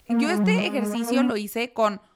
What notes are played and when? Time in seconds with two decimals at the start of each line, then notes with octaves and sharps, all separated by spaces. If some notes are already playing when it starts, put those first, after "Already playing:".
0.09 A#3
0.27 G#3
0.44 F#3
0.61 G#3
0.78 G#3
0.95 A#3
1.12 B3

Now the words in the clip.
Yo este ejercicio lo hice con